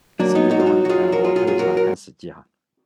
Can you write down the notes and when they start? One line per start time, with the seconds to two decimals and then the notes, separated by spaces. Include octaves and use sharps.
0.20 F#3 A#3 D4
0.35 B3 D#4
0.51 D#4 F#4
0.60 F4
0.66 D#4 F#4
0.85 F#4
0.89 F4 G#4
1.12 F#4 A#4
1.24 F4 G#4
1.36 F4 G#4
1.47 F4 G#4
1.59 F#4 A#4
1.77 A#4